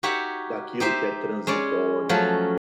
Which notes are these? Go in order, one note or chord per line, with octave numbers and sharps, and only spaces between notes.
D#4 F#4 G4 C#5 E5 F#5
D#4 G4 C5 E5
G#3 C#4 C#5 D5
F3 F#3 A3 C#4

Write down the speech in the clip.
daquilo que é transitório,